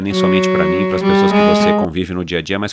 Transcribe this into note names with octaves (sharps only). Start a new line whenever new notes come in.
F#3
G3
G#3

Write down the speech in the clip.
nem somente para mim, para as pessoas que você convive no dia a dia, mas